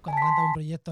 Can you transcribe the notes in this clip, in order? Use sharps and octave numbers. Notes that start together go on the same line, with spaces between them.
G#5 A5 C6 B6